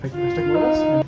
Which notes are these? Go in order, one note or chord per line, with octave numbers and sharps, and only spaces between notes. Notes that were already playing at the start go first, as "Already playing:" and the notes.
F4
D#4